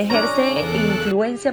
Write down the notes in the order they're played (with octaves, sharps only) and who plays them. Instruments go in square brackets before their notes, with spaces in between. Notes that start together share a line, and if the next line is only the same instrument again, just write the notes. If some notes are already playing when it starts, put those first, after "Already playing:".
[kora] C#4 D4 [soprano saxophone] A#5
[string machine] E2 A4 F#6 [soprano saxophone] A#4